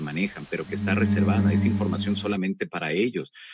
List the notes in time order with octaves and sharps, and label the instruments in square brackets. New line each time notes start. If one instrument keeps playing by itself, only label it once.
[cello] G2 G#3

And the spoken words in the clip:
manejan, pero que está reservada. Es información solamente para ellos.